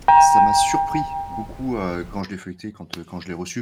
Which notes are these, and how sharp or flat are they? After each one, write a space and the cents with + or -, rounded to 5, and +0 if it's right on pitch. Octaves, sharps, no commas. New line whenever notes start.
G5 +20 A#5 +25